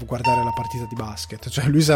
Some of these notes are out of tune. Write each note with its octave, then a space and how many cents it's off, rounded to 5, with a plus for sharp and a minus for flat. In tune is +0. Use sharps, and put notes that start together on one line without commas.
A#5 -25